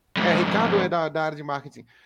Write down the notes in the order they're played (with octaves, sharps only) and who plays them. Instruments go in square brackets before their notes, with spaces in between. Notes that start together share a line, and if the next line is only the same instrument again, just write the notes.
[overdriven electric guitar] F2 G#2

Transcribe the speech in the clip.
É, Ricardo é da, da área de marketing.